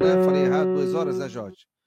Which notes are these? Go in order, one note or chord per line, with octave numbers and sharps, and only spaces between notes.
F#3